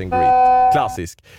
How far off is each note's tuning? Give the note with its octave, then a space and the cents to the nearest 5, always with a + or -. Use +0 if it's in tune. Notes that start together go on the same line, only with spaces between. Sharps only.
B3 +35